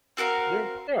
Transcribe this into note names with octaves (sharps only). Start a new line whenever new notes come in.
C4 F#4 A#4 F5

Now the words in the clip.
They're they're